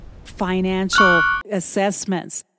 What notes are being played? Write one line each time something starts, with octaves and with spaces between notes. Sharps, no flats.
C#6 D6 F6 F#6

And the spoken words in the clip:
financial assessments.